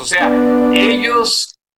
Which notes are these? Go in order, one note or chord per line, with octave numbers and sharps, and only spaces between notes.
B3 D4